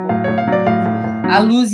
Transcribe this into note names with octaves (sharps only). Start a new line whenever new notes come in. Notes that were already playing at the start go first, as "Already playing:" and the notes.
Already playing: F#3
A2 F5
A2 C#5
F5
F#3 D5
A2 F5
A2
A2
F#3